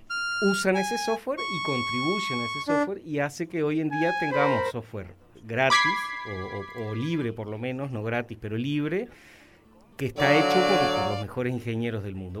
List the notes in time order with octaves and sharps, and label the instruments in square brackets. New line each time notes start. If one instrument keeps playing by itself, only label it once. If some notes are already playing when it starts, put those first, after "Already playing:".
[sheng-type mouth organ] F6
G#5
C#6
D4
[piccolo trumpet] G#5
[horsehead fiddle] A#4 C5 [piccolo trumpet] B5
[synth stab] B5 D6 G#6 B6 C7
[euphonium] D3 [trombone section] F#3 [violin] D5 F5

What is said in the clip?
usan ese software y contribuyen a ese software y hace que hoy en día tengamos software gratis o, o- o libre por lo menos, no gratis, pero libre, que está hecho por, por los mejores ingenieros del mundo.